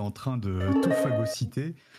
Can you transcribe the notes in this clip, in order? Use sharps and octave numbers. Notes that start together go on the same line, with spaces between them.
D5
C#4
A4
C5
D#5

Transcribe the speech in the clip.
en train de tout phagocyter.